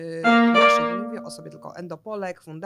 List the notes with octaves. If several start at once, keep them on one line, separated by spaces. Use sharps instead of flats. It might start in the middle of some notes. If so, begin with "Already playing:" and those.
A#3 F5
A#3 D5